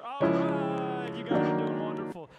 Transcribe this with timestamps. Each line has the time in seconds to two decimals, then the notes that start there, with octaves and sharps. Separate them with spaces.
0.20 C#3 F3 G#3 C#4 E4
1.31 D#3 F#3 A#3 D4